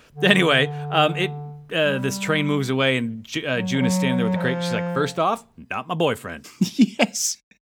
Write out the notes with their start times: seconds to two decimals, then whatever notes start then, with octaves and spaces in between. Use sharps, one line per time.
0.15 D3
1.83 G3
3.53 F#3
3.75 F3
3.80 F#3
4.09 F#3
4.37 F3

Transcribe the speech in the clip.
Anyway, um, it uh, this train moves away, and Ju- uh, June is standing there with the crate. She's like, first off, not my boyfriend." yes.